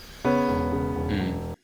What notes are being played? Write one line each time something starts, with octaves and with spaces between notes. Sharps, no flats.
C#3 B3 C#4
E1
C#3
E1
E1